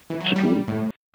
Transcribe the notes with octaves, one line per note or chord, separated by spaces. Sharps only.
E3
F#3
G3
A2